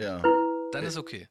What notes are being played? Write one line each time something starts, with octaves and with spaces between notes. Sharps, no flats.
E4 B4